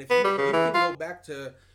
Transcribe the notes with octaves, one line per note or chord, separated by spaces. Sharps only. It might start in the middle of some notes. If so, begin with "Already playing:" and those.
B3
G3
C#3
E3
F4